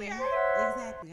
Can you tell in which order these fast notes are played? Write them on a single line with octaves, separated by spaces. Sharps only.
C5 C6 C#5 E5 F#5